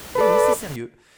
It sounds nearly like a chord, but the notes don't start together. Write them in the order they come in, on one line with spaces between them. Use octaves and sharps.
B4 A4 D5